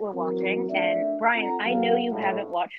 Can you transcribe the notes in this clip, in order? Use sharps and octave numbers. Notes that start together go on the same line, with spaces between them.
E3 F#3 C4 F#4 A#4
A3 D4 D5 E5
C4 F4 A4 F#5 A#5
E2 F#3 A#3 A4 F5 F#5
A#1 A2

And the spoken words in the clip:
we're watching. And Brian, I know you haven't watched